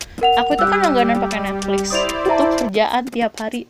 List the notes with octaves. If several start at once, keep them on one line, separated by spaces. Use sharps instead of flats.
A#4 F#5 F7
G3 G4 E6 F#6
E4 C5 D5 D#6 F7
E5 A5 A#5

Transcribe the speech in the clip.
aku itu kan langganan pakai Netflix. Itu kerjaan tiap hari.